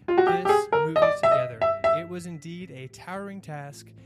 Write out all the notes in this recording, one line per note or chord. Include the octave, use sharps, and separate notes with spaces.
F4
F#4
G4
G4
G#4
A#4
D#5
D5
E5
D#5
E5
E5